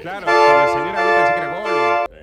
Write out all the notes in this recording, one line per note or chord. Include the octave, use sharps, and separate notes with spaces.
F4 A4 D5 F5 A5
F4 A4 D5 F5 A5
F4 A4 D5 F5 A5